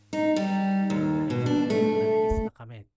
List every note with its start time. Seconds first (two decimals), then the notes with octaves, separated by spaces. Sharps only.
0.13 D#4
0.36 G3
0.90 D#2
1.30 B2
1.46 D4
1.70 A3